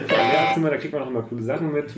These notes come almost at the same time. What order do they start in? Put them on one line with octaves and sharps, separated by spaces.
C#5 E5 G5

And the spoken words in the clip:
im Lehrerzimmer, da kriegt man auch immer coole Sachen mit.